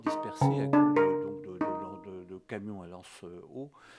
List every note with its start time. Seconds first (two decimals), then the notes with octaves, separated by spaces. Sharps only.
0.07 D#4
0.41 C#3
0.73 D4
0.96 A#4
1.61 D#4